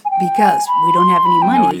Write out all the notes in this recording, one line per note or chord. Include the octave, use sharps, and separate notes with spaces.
G#5
G5
G#5
B5
C6
B5
G5
G#5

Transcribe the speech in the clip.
because we don't have any money.